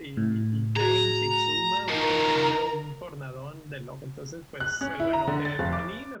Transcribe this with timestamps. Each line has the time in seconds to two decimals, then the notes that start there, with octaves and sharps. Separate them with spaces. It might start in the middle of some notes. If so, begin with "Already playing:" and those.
0.17 A2
0.76 F#4 G#4 A#5
1.88 D#3 F3 A#4 A#5
4.60 F#6
4.81 C#4
5.00 E4
5.13 A#5
5.27 D3
5.45 A6
5.59 F1
5.73 D6